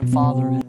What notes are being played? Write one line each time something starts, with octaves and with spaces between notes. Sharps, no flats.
B2
C4
C3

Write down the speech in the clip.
and father had